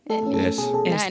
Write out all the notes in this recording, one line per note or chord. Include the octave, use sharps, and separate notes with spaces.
A3 A4
C#4
A4
C#4
B2 G#4
B2 A4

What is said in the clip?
Niin. Yes. Ensi